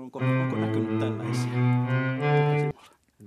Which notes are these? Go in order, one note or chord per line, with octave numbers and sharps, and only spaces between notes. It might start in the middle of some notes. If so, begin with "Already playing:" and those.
C3
A2
A2
B2
B2
C3
D3